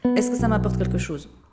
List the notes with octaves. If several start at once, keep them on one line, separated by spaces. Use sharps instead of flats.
B3
B1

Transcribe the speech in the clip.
Est-ce que ça m'apporte quelque chose?